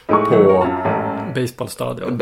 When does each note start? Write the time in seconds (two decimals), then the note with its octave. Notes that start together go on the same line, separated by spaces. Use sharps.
0.09 A2 G#3 D#4 C#6
0.30 D#3 F#3 A3
0.49 A#4 C#5
0.61 F#2 F4 F#4 A5
0.85 A1 G#2